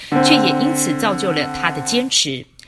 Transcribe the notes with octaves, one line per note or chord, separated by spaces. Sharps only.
D3 C4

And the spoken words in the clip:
却也因此造就了他的坚持。